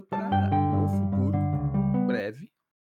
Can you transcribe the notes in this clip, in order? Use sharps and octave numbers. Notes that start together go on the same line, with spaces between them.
G3 A5
G2 G5
D3 G5
G2
G3
G2
D3
C#2
G3
B3